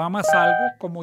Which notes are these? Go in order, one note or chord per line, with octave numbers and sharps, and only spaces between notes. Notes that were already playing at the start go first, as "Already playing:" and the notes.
D#5 F#5 G5 G6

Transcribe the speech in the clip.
amas algo, como